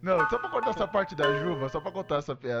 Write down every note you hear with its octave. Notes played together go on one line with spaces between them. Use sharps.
A5 C#6 D#6 F#6
A5
G#4 D#5 C6 G6 A6 F#7